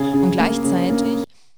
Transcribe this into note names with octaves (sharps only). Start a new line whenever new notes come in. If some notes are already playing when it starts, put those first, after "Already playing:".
Already playing: C#3 G#4
C#3
A#3
C#3
A#3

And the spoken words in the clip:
Und gleichzeitig